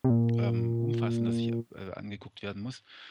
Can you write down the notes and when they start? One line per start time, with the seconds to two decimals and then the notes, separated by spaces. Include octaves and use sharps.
0.04 C3
0.10 A#2